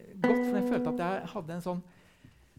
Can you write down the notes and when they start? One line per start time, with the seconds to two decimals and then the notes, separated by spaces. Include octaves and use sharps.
0.24 B3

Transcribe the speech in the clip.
godt, for jeg følte at jeg hadde en sånn